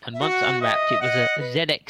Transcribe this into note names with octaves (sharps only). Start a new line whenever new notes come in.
E5
F#4 F#5
D#5 E5
E5
D#5 F#5
B4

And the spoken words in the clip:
and once unwrapped, it was a ZX